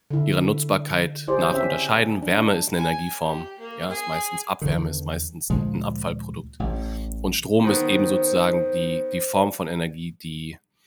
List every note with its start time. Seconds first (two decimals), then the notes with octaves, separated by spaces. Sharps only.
0.11 D3 E4
1.28 E4 G4 G#4 C5 D5
1.51 C4 C#4 E5
2.22 D4
2.75 G#5
3.23 G4
3.59 A#3
3.90 G#4
4.61 E2 D3 D#3
5.50 D2 A#2 F3 G#3
6.60 A1
7.64 D#3 B3 C5